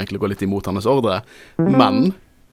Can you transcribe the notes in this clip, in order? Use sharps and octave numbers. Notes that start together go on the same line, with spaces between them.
E3
G3
C4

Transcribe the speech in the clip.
egentlig går litt imot hans ordre. Men